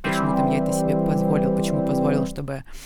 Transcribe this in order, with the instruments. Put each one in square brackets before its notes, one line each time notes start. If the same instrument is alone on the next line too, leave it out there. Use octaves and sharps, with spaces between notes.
[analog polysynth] E3 G3 C4